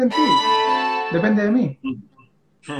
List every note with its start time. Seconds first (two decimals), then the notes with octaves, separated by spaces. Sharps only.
0.10 D4 A4 B5
0.39 A3 D4 A4
0.67 C4 F#4 A4 A5